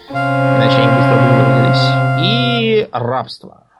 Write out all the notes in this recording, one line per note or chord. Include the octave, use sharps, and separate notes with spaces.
C3 C#4 C5 F5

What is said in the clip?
иначе они быстро бы выродились. И рабство.